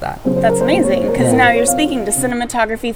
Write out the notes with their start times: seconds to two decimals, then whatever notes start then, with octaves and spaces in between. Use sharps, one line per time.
0.25 C#3 F#3 C#4 C5
0.36 C5
0.49 A#4
0.61 C5
0.72 A#2 G#3 C4 C5
0.84 C#5
0.96 C5
1.08 A#4
1.20 F3 C4 C5
1.32 A#4
1.44 C5
1.56 C#5
1.68 F3 C4 F5
2.15 C3 C#4